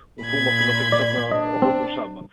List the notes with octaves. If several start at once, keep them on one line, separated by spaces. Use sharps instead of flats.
A#2 B5 G#6
D5
D4 D#5
C4